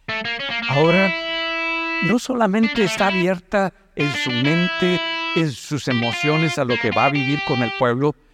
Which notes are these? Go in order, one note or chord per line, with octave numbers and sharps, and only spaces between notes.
A3
A#3
C#4
A#3
A#3
D4
E4
D4
A#3
A3
A#3
E4
F4
D4
D4
E4
G4
G4
F4
A#3
F4
G4